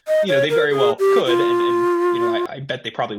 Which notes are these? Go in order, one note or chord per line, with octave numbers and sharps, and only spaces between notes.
D#5
C#5
A#4
G#4
G4
F4